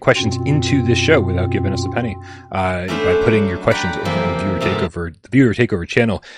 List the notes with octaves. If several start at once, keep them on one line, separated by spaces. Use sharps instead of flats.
F#2 B2 C4 F4
A3 C#4 D4 B4 C5 F#5
F#3
B4 D5 F#5 G5 A#5 B5
C3 E3 F3 A#3
G#2 C3 B3 A5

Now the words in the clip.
questions into this show without giving us a penny, uh, by putting your questions over in Viewer Takeover, the Viewer Takeover channel.